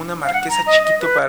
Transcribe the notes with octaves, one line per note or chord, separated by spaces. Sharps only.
F5
F#5
A#5
D#5
D#5
B4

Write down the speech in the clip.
una marquesa chiquito para